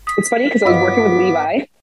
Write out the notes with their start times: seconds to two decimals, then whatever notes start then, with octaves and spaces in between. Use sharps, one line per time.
0.07 D#6 B6
0.65 G2 B3 F4 D#5 D6 E6